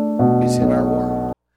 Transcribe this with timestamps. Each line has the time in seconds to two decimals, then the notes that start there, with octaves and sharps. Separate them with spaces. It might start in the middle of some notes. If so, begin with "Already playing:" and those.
Already playing: A3 D4
0.19 B2
0.61 B1